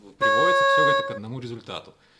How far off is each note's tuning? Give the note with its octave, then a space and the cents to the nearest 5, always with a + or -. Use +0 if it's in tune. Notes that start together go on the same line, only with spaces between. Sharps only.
C#5 -15